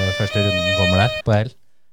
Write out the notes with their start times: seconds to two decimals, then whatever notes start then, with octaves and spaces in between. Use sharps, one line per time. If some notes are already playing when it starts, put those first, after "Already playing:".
Already playing: D5
0.32 D#5